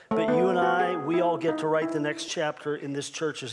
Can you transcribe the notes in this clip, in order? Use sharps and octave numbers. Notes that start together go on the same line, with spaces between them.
A3
B3
F#4
G#4
E4
D#4
E4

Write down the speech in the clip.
But you and I, we all get to write the next chapter in this church's